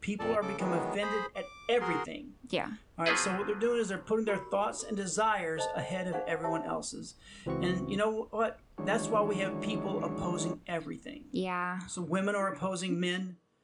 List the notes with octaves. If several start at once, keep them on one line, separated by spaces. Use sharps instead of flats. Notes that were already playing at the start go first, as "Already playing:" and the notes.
F2 A#2 A4 D5 A5
C#3 A4 D6
D#3 E3 F#3 G#3 B3
G#4 C5 B5
D6
F#4 G#4 A#4 C6
F3 F#3 B3 C4 G#4 B4
F#4 G4 A#4 B5 C#6
A4
A4 C5 D#5 A5
D#4 G#4 C5 F5 F#5 C#6
G4 C#5 E5 A5 E6
C#2 E3 C4 F#4 C#6
D#3 E3 F#3 G#3 D4 C#5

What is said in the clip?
People are becoming offended at everything. yeah, All right, so what they're doing is they're putting their thoughts and desires ahead of everyone else's. And you know what? That's why we have people opposing everything. yeah, So women are opposing men,